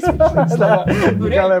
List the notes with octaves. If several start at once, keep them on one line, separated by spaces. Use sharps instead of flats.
E1 C#2
D3 E3
D#2 C3 F3 G3
G#2 F#3 G#3 A3
E2 D4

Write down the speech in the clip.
смешные слова. Ну, Николай